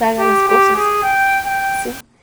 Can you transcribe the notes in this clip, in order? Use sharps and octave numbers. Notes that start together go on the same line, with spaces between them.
G4
G4
G#4
G5
G5